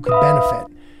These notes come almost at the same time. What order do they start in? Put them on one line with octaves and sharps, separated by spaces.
B4 D#6 E5 B5 F5